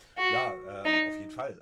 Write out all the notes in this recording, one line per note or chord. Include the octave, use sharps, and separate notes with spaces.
F#4
D#4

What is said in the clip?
Ja, ähm, auf jeden Fall.